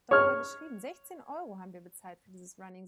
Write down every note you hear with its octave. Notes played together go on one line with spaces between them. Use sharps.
C#5 F6